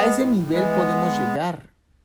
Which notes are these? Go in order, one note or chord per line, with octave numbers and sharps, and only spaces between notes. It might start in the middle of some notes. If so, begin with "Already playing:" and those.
Already playing: G#3 B3
A2
E3 G#3 B3